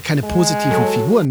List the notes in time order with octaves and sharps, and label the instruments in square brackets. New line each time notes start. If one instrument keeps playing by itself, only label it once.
[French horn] G#3
[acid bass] F#3 [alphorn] A4